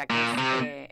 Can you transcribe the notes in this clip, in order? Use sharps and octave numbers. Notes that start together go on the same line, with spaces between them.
A#2
C3